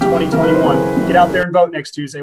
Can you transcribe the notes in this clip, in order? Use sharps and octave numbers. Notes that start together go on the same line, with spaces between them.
F#2 C#3 E3 G4
F#2 C#3 E3 A#4
B4
C5
F#2 C#3 E3 G#4
F#2 C#3 E3
A4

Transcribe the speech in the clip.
2021. Get out there and vote next Tuesday.